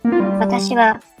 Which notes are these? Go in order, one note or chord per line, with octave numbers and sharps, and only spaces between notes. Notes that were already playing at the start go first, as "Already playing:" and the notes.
A#3
F4
G3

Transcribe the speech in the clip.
私は